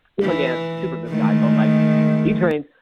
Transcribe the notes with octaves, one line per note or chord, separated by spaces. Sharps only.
E3
D#3 G#3 A3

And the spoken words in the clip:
Dillon Danis, super good guy. But like he trains.